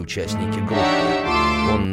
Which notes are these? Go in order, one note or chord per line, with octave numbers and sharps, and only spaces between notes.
G#2 A3
D4 D#4 G4 C#5 E5 F#5
D2 A3 F4 C6 D6 E6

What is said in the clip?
участники группы. Он